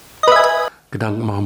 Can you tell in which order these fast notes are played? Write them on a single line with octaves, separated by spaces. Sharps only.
D#5 B4 E5 G#5